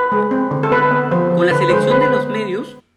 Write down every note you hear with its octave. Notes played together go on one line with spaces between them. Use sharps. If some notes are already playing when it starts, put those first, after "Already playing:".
Already playing: B4
G#3
C4
D3
A4
B3 B4
B3
F3 C5
F3
D3 B4
G#3 C5
B3 B4